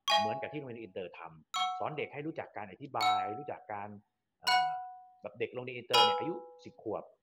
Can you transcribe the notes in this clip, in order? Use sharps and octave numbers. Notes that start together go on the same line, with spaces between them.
E5 G#5 C#6
F#5 C#6 E6
F#5 E6
F#5 B5 F#6
B4 G#5 B5 E6